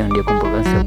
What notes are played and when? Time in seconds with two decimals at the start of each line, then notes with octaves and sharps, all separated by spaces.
0.11 D6
0.28 G#4
0.45 E4
0.65 F#3